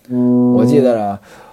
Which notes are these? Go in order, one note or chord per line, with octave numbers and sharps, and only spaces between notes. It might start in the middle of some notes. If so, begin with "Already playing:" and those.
B2 B3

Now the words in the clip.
我记得